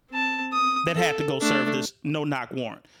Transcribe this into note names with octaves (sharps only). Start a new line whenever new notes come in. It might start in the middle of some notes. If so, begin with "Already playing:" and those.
C4 A5
D#6
A4
A3 D4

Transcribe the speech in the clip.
that had to go serve this no knock warrant.